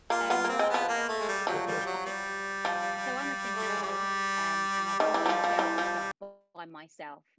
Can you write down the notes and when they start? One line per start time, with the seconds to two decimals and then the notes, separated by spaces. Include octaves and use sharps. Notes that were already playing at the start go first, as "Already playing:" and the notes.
0.10 A#3 F4
0.30 B3 F4
0.44 A#3 C4
0.59 G#3
0.70 F3 B3
0.88 A#3
1.09 A3
1.20 G#3
1.28 G3
1.47 F3 F#3
1.67 G3
1.86 F#3
2.06 G3
2.65 F3
3.55 A3
3.69 G#3
3.82 G3
5.00 D#3 G3
5.14 E3
5.26 F#3
5.29 F3
5.44 F3
5.59 E3
5.78 F3